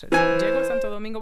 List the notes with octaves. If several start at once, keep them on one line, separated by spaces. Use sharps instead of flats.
E3 C5 G#5